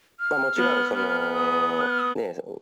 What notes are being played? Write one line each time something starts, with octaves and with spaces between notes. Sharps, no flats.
F6
B3
B3 F6
F6
F6
D#6
F#6
F6
D#6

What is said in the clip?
まあ、もちろんその、ね、